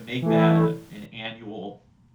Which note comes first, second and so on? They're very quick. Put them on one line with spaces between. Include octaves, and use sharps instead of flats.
E3 A3 E4